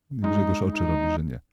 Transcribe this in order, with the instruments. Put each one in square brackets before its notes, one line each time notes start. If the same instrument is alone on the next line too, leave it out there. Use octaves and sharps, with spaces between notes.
[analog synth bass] G#3 [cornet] D#4
[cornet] D#4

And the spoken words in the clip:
Grzegorz oczy robi, że nie.